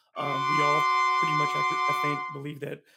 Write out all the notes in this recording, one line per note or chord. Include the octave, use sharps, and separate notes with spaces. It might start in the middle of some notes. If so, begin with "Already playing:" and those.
F#4 C6 D6